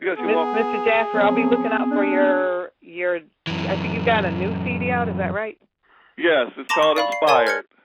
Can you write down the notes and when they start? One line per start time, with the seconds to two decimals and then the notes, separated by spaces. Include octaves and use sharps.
0.18 B3 G#4
1.14 C#3 F3 F#3 B3 C4
1.91 D4
3.47 F#2 E3
6.69 A5 A#5 C6 D6 A#6 E7
6.83 C#6
6.96 D5 F5 B5
7.12 C7
7.27 A#4 C#5 D5 G#5 A5 C6
7.47 F6 G#6 C#7